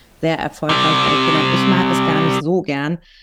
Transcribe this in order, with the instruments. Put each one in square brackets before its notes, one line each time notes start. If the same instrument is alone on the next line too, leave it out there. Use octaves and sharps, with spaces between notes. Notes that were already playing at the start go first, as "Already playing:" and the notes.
[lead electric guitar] C3 G3